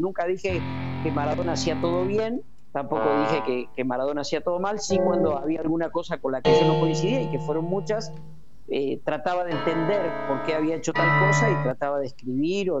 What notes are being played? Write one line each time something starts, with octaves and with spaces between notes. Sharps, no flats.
F2 C3
A2
G2 F3 G4 C#5
D#3 F3
C#3 A3 D#4 E4
D3 A3 C#4 D#4 E5 B5 D#6